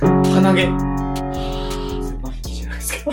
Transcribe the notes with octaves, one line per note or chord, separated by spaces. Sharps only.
C#3 F#3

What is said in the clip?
鼻毛。マキじゃないですか。